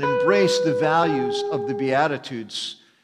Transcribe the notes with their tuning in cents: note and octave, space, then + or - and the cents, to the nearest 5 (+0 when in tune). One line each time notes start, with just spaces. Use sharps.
B4 +5 B5 +0
G#4 -25 G5 +30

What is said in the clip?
embrace the values of the Beatitudes